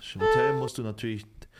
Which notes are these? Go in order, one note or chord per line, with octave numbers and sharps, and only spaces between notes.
A4